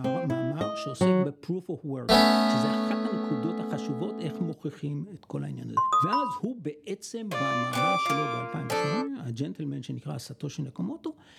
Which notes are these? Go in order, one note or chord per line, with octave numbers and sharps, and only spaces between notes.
C4
E4
D#5
F#3
A3 B3 C#4
C6
D#6
B5
F4 D5
B3 C4 D5 D6
A#3 F4
F3 D4 A4